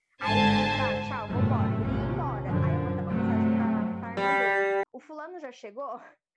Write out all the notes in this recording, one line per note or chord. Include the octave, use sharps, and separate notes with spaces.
G1 G#2 D3 C5 G#5 A5
G1 F#2 A2 C3 G3 A3
A#1 D#2 C3 C#4
F#2 A#2 D3 F3
G2 C3 F#3 A3
G3